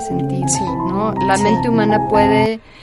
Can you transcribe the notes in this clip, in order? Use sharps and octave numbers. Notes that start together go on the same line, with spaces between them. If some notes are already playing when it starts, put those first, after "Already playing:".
Already playing: A3 G5
C#3
C4
C3 G#5
A5
C3
B5
E3 C6
G3 B5
C3
A#5
C3
C3 A#5
C3 A5
E3
G#3 G#5
C3
A5
C3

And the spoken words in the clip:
sentido, sí. ¿no? La mente humana puede,